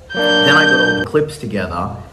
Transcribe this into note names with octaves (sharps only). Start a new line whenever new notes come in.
F#3 A#3 D4 G6